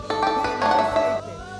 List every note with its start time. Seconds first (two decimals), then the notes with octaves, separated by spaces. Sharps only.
0.10 A4
0.23 G4
0.27 A4
0.44 B4
0.62 F#3 A3 D4 C#5
0.71 F#5
0.79 E5
0.96 E5